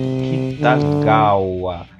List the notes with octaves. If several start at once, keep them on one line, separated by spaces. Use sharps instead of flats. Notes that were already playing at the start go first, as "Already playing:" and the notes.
Already playing: C3
D3